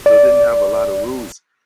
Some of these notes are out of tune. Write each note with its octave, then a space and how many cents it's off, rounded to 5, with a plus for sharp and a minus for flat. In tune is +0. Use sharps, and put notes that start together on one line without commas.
D5 -15